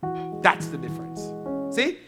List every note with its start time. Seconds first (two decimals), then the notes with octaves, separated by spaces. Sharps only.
0.03 E3 F#4
0.32 G#3
0.60 E3
0.88 E3
1.17 G#3
1.46 C#4